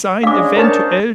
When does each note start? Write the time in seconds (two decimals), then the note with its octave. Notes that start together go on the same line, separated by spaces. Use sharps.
0.23 G#3 C#4 D4 F5 D6
0.56 D#4 G#4 A#4 C5 C#5 A5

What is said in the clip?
sein, eventuell,